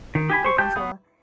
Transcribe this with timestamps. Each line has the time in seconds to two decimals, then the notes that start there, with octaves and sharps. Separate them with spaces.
0.15 D#3
0.30 G4 G#5 B5
0.44 C5 C#6
0.58 G4 G5 A5 G6
0.76 B3 F5 F#5